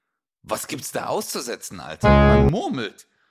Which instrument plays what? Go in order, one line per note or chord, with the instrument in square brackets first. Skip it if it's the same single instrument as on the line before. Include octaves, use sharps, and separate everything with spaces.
[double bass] C#2 [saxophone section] G#3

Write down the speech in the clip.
was gibt's da auszusetzen, Alter? Man murmelt.